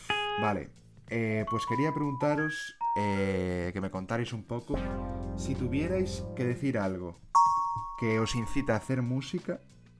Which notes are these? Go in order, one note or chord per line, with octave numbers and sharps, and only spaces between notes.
G#4
E5
C#6
B5
A5
G#6
A#5
B4
F1 G#2 F3 G3 C4
A#5 C#6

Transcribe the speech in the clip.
Vale, eh, pues quería preguntaros eh, que me contarais un poco. Si tuvierais que decir algo que os incita a hacer música